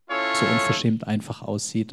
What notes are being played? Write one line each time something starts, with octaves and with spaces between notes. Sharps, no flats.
C#4 E4 F4 A4 C#5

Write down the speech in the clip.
so unverschämt einfach aussieht.